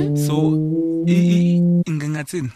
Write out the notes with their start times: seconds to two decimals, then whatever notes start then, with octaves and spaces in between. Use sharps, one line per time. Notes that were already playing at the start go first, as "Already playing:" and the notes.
Already playing: D3
0.35 D#3
0.70 E3
1.04 F3